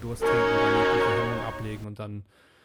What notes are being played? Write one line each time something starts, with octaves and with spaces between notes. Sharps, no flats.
C#4 D#4 F#4 A#4 C#5